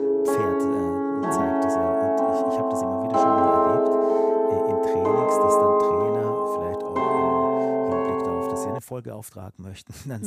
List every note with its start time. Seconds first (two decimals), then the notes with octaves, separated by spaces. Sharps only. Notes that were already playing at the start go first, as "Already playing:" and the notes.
Already playing: C#3 E3 A3
0.28 C#4
1.23 A2 F#3 A3 C#4
2.18 C4
3.14 A2 G#3 C4
3.38 C4
4.09 A4
5.05 D#3 G#3 C5
6.00 C5
6.96 C3 F#3 A3 C5
7.91 C#5